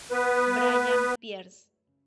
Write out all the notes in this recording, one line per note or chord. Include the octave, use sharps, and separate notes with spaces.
B3 B4